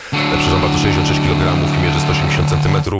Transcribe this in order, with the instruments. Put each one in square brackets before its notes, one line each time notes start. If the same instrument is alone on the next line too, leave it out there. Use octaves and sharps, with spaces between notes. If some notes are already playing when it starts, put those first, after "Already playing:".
[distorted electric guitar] D3 F#3